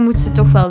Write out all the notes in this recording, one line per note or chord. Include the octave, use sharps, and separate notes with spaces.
D3
C#3
C#3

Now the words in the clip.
moet ze toch wel